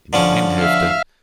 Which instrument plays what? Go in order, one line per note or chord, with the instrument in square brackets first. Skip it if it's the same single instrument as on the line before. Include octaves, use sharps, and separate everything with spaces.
[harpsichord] D3 F3 C#4
[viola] E5 F5